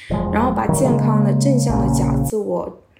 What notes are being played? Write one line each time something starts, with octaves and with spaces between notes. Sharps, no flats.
E1 F3 G#3
D#3 F#3
C#3 G#3 A#3
A#1 C#3 A#3